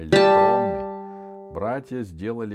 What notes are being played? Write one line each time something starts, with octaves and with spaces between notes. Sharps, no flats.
G3 A5